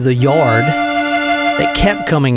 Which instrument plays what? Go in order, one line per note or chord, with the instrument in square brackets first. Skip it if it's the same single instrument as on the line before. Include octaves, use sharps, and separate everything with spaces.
[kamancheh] D4 F5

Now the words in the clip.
the yard that kept coming